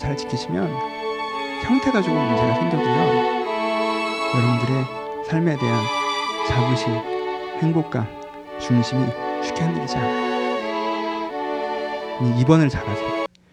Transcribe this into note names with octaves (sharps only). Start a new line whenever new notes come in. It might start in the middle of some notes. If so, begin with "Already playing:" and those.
Already playing: B3 D4 A4
A3 D4 A4 A5 C#6
C#4 G#4
B3 E4 A4
B3 F#4 A4
A3 E4 G#4 C#6 E6
A3 C#4 E4 G#4
D4 A4
D4 G#4 B5 D6
A3 E4 G#4
D4 F#4 A4
D4 G#4
D4 F#4 A4 D5
B3 D4 F#4 A4
B3 F#4 A4 C#5
A3 E4 G#4
A3 D4 F#4 A4 D5
A3 E4 A4
A3 E4 G#4 C#5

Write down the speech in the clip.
잘 지키시면 형태가 조금 문제가 생겨도요. 여러분들의 삶에 대한 자부심, 행복감, 중심이 쉽게 흔들리지 않아요. 2번을 잘하세요.